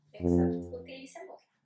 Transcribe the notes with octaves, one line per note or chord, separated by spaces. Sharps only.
F2